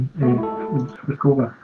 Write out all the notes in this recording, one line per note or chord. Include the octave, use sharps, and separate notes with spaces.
A3
F#4
G#3
E4
A4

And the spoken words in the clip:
i, i skogen.